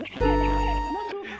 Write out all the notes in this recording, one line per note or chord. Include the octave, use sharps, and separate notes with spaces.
G1 D4 A4 B4 A#5